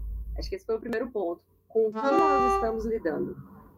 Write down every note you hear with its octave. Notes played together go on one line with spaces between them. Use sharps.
A3
C#4
G4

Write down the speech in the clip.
Acho que esse foi o primeiro ponto. Com o que nós estamos lidando?